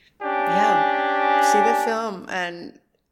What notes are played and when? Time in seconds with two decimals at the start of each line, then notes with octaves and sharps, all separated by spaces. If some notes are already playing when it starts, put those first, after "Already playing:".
0.22 C#4 D4 G4 G#5